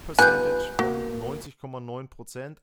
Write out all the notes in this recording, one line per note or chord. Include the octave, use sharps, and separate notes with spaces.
G3 B3 D#4 F4 B4 G#5 F#6 G6
A#3 F#4